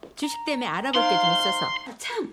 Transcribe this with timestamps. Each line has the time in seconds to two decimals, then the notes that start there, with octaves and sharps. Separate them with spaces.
0.23 A#5
0.95 D#4 C5 F5 C6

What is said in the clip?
주식 때문에 알아볼 게 좀 있어서.